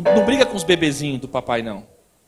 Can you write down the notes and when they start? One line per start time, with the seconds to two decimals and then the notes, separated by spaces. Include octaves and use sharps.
0.05 B3 B4 D5 G#5 A#5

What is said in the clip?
não briga com os bebezinhos do papai, não.